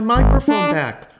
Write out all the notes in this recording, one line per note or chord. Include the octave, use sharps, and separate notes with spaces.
G#1
D4